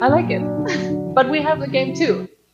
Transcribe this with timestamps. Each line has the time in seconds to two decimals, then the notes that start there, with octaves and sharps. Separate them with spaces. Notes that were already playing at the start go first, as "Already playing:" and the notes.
Already playing: F#4
0.08 A#2
0.24 F#3
0.41 D4
0.57 D3
0.74 F#3
0.90 D3
1.06 E3
1.23 G3
1.39 E3
1.55 C#3
1.71 F#3
1.88 E4
2.04 F#3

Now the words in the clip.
I like it. but we have a game too.